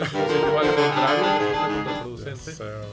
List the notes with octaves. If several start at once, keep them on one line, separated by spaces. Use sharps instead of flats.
G2 A#4
D3 F3
G2
D3 F3
D3 G#4
G3 D4
D3 G#4
G3 D4
G#2
D#3 G3 D4
G#2
D#3 G3 D4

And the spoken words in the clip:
es positivo, al contrario, resulta contraproducente.